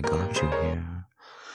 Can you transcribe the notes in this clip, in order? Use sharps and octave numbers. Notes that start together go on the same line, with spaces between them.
D#2 A#4
D#2
C#3 G#4 C5
G#3 A#4 C#5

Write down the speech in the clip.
got you here.